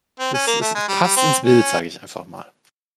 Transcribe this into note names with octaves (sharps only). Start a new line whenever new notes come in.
C4
C#4
A#3
A3
G#3
G3
G3
C4
C#4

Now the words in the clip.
Es, es passt ins Bild, sage ich einfach mal.